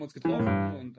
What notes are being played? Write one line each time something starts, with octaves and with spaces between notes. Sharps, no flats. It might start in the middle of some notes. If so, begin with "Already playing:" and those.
E3
A#3
A2
G2